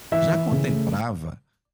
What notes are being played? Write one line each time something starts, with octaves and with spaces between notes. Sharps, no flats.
E3 E5
E3
C#3
A3